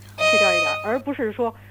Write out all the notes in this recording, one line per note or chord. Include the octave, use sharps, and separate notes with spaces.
D#5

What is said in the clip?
去掉一点儿，而不是说